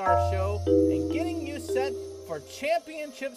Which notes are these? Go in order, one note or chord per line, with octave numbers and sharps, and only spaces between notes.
F2 D5 F5 A#5 E6 G#6
D#4 E4 G4 B4
E4
G4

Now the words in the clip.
our show and getting you set for Championship